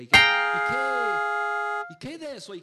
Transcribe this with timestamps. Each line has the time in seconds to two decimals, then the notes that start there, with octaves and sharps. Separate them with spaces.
0.14 G#4 F5 G5 A#5 C7